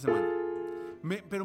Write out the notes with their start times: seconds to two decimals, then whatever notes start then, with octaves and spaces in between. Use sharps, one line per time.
0.07 F4 G#4 A4